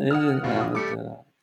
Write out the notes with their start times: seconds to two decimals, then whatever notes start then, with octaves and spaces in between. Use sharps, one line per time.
0.11 F#5 D#6 F6
0.43 F1 B2 F4 F#4
0.61 E3 D#6
0.75 G3 A3 D6 C#7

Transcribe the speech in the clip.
eh, de,